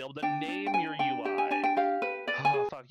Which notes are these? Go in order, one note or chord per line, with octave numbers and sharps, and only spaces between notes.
D4 G5
D4
G5
B4 G#5
D4 G5
G4 G5
G#5
D4 G#5
G5
G4 F5
B4
B4 D5
G#5
G#4